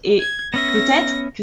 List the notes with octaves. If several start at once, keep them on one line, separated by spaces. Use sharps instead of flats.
G#6
B3 C#4 E5 A#6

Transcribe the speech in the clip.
Et peut-être que